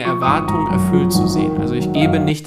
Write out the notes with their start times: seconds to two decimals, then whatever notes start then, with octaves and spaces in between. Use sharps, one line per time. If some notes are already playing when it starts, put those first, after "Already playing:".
0.05 F3 C#6
0.22 D#6
0.26 G#1 C#6
0.48 G#1 A#5
0.70 F#2
0.92 F3
1.14 G#1
1.35 D#3
1.57 G#1
1.80 F#3
1.95 D#5
2.01 F#2 F5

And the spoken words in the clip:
Erwartungen erfüllt zu sehen. Also ich gebe nicht